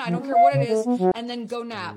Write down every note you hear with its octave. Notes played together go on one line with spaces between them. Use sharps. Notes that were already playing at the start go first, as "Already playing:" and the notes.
F3
C#4
F5
C#3
A3
B3
F#3